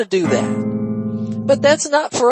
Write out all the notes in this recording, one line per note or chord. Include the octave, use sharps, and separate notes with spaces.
E2 A2 C3 G#3